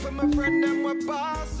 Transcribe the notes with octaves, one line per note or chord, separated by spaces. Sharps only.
D4
E4 B6